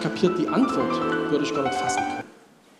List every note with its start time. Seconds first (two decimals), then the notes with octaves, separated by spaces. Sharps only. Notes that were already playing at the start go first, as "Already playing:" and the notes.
Already playing: D3 A3 E4 F#6
0.27 E6
0.48 E6
0.63 D6
0.69 E3 B3 F#4 A4 C5 E6
0.80 C6
0.90 D6
1.01 E6
1.12 F#6
1.55 B3 D4 G4 C5 E6
1.66 F#5
1.76 F#5
1.87 F#5
1.97 G5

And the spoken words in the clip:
kapiert, die Antwort würde ich gar nicht fassen können.